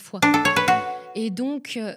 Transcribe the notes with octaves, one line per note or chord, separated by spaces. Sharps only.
D4
A4
C#5
B4
F#4